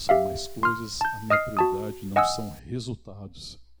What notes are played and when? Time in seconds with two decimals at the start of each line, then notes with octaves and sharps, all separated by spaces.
0.09 G4 E5 F5
0.63 C6 F6
1.01 A5 G6
1.30 D#5 D#6 F6 C7
1.57 F#4 A5 D#6
2.16 D#5 F#5 G#5 D#6 E6